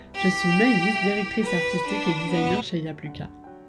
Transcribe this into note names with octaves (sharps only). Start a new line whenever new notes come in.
G4
B4
D4
B3